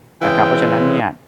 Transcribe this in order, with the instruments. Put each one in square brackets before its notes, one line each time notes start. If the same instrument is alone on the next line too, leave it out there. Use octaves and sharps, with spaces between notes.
[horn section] C#3 E3 G#3 C4 G5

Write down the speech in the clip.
นะครับเพราะฉะนั้นเนี่ย